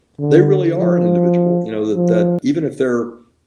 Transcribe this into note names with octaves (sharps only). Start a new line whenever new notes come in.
D3
F3
F3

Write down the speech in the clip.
they really are an individual. You know that that even if they're